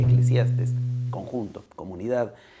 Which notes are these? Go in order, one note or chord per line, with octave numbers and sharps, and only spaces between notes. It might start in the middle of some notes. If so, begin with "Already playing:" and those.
Already playing: B2